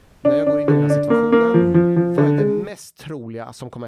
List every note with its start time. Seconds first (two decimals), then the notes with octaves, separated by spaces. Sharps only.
0.25 D4
0.47 D4
0.68 D3
0.90 D4
1.10 A#3
1.32 A#3
1.54 F3
1.74 F3
1.96 F3
2.18 D3
2.38 G#3